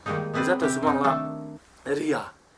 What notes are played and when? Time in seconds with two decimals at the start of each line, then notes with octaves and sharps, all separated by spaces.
0.06 D#3 G3 G#3 A#3 D#4
0.33 G#3 B3 C4 B4 C5 D5
0.61 C3 E3 G4 G5
0.83 C4 D#4
1.04 D#3 A3 D4 A4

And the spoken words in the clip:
I zato su mala rija,